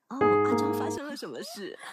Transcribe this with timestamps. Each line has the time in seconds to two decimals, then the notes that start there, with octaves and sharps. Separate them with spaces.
0.21 G#2 G#4
0.51 A#3